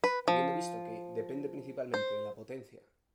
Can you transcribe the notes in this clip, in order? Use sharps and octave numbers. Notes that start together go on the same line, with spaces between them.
B4
F3
C5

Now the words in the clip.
Habiendo visto que depende principalmente de la potencia